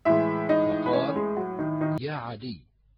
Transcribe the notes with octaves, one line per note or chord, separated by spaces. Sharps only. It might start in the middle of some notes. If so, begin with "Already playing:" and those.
A2 E3 G#3 E4 E5
D#4 D#5
B4
C#4 C#5
G#3 G#4
F#3 F#4
D#3 D#4
D#3 D#4